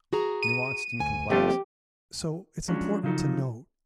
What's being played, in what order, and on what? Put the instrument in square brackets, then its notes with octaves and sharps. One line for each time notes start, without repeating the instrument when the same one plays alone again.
[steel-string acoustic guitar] F#4 G#4 A#5
[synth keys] D#7
[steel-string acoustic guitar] D2 G#5
[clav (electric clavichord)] G1 A3 F4 [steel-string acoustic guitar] F3 A#3 C4 [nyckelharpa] G4
[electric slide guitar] F3 F#3 G#3 C#4 D4
C#3 F3 F#3 D#4 A4